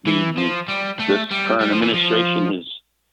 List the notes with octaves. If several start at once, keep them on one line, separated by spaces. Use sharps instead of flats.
E3
F3
G3
A3
G3
G3
F3
E3
F3